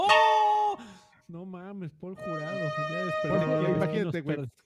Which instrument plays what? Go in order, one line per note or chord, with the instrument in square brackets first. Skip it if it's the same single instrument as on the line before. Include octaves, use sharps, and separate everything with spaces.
[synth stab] D#5 A5 A#5 C#6
[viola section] D#5
[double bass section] D#3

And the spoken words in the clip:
¡No! No mames, Paul Jurado. Ya desperté Paul imagínate, güey.